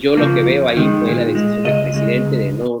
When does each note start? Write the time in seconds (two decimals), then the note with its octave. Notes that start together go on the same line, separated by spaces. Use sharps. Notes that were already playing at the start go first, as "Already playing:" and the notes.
0.17 C#3 F3 A#3
0.46 F2
0.77 D#3 G#3
1.06 A#2
1.35 G#3
1.65 C#2 D#5
1.94 C#3 G#3
2.24 C#2